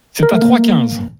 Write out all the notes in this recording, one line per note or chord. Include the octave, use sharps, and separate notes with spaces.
A#4
A3
A#3